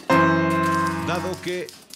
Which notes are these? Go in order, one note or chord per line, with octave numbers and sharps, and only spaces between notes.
F#2 E3 C5